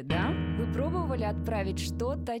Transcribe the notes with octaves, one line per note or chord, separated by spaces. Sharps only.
E2 G#2 D#3